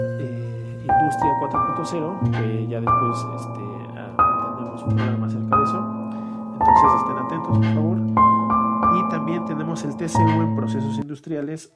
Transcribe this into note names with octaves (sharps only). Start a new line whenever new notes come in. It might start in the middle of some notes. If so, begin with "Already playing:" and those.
Already playing: A#2 C5
G5
A#5
D6
A#2
D6
D#6
A2
D#6
A5
A#5
C6
D6
A2
C6
D6
D6
A2 A#5